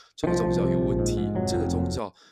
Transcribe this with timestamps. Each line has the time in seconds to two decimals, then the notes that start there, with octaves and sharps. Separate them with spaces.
0.24 D#3
0.27 C2 F3
0.46 C2
0.64 C3
0.81 A#1
0.99 G#2
1.17 G#2
1.35 F1 F#3
1.54 F2
1.71 F1